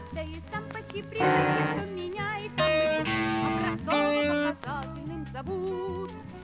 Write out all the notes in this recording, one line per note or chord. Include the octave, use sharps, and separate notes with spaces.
D3 D#3 F#3 D#4 F#4 B4 C5 F#5
D#4
A2
D4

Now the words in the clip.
Да и сам почти привык я, что меня и там, и тут Образцово-показательным зовут.